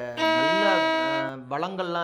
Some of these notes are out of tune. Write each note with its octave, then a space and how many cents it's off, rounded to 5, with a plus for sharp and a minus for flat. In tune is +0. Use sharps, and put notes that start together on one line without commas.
E4 -45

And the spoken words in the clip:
நல்ல வளங்கள்லாம்